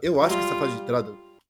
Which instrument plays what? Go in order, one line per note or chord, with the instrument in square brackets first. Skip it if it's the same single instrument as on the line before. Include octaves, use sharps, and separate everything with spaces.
[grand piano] F#3
[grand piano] G3 [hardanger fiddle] F4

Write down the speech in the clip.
Eu acho que essa fase de entrada,